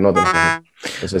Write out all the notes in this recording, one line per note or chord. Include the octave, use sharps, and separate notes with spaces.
G#4
F#3
E3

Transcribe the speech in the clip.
no tienes que hacer.